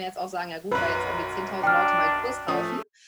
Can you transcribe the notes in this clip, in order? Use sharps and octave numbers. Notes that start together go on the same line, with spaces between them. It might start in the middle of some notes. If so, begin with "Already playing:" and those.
B1 F#2 B4
D4 G5 F6
F3 A3 C#4 D#6